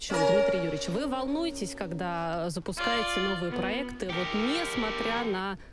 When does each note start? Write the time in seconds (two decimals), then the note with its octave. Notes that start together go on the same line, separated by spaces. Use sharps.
0.10 C#4 A#4
2.77 F4 D5
3.51 B3
4.09 G4 A#4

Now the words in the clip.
чем, Дмитрий Юрьевич, вы волнуетесь, когда запускаете новые проекты, вот несмотря на